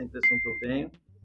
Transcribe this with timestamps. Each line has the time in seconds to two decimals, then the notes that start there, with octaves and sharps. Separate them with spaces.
0.23 C7